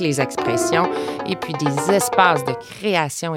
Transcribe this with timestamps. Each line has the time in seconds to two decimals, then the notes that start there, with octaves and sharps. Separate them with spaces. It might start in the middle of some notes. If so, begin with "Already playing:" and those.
Already playing: E4
0.20 B3 C#4
0.37 C4 D4 F#4
0.46 F4
0.53 E4
0.61 F4
0.73 C4 F#4
0.84 C4 D4
0.90 A4
0.96 C4 D4
1.08 C4 D4
1.19 B3 C#4
1.32 C4
1.43 B3
1.54 C4
1.66 B3 C#4
1.77 C4 D4 A#4
1.89 B3 C#4
2.01 B3
2.12 A#3 B4
2.24 B3
2.30 B4
2.36 C4
2.47 A#3